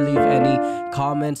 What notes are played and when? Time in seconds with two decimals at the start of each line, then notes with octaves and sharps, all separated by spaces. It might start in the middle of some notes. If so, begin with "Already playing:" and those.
Already playing: D4 A4
0.16 A3 F4
0.41 D4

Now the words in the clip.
leave any comments,